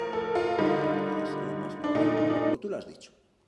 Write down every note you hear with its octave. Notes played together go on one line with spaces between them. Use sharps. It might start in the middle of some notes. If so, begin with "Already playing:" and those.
Already playing: A2 F3 A#4
A4
F4
D3 G3 D#4
D4
A#2 A3 D#4
D#4
D4